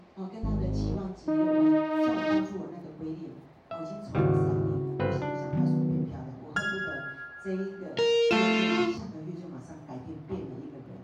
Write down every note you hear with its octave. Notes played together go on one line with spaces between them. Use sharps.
G#1
D#4
E5
G#1 D#2 C#3 G3 E4 F#4
G1 C4 B4
D4
D#3 F#3 B3
F6 G#6
A#4
A3 F4 E7